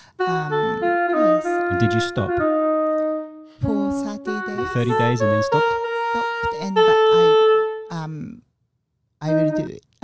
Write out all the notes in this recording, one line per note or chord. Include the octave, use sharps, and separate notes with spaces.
F#4
A4
F4
F4
D#4
F4
F#4
F4
D#4
C#4
F#4
F#4
A4
C#5
A#4
A#4
A4
D#4
D#4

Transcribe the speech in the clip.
um, yes, And did you stop? for thirty days. Thirty days and then stopped. stopped, and but I um, I will do it.